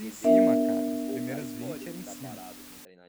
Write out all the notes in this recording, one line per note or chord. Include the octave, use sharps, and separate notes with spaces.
B3 D4 A#4 E5